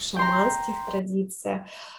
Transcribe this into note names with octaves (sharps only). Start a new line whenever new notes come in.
G5 A#5 C6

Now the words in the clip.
в шаманских традициях